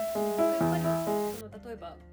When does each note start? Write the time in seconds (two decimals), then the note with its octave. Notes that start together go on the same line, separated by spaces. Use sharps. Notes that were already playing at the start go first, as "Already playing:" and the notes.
Already playing: E5
0.15 G#3
0.38 E4
0.61 E2
0.84 E4
1.07 G#3